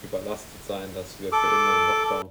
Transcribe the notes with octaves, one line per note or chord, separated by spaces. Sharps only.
A4 D6